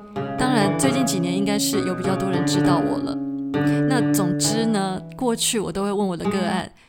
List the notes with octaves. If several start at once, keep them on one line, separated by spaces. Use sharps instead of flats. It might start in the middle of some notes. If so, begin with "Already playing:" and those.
Already playing: G#3
C#3
D3
E3
C#3
B2
C#3
D3
D3
C#3
D3
D3
E3
G#3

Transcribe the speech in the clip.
当然，最近几年应该是有比较多人知道我了。那总之呢，过去我都会问我的个案，